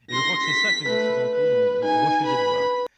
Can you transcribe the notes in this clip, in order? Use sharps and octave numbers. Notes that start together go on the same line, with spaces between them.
C6 A#6
B6
A3 B4
B4
D#4 G#5
B4 B5